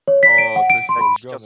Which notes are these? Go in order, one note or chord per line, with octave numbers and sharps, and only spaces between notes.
C#5
B6
D7
F#5
D7
C6
B5